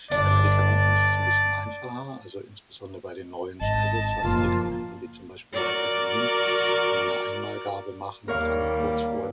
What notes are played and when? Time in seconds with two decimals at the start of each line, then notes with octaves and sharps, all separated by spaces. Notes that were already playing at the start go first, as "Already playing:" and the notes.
0.11 G1 D4 D5
3.61 G#1 D#5 A5
4.22 F#1 A#2 F3 A#3 F4
5.53 F#4 A#4 D5
8.28 D#2 G3 A#3 A#4 C#5 F5